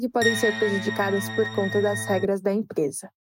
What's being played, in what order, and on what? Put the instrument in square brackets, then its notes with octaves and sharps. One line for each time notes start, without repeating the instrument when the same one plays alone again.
[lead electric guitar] A2 [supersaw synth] A#6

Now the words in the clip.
que podem ser prejudicadas por conta das regras da empresa.